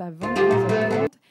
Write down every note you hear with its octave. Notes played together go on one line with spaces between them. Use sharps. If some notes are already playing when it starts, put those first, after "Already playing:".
D2 F4
F4 G4 G#4
A#2 D#4
A3 B3
D3 A3 B3